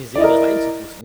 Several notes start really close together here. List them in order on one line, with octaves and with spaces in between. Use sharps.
D5 E4 D#5 A#4